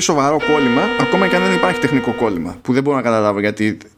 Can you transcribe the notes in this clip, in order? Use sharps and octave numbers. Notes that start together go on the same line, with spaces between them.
B3 A#4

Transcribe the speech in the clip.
σοβαρό κόλλημα ακόμα και αν δεν υπάρχει τεχνικό κόλλημα που δεν μπορώ να καταλάβω γιατί